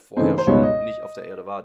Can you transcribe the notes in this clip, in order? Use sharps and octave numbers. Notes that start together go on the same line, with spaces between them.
C#3 E3 A3 C4 D#4 C5
C5
C#2 B2 G3 B3 D#4 C#5
D#5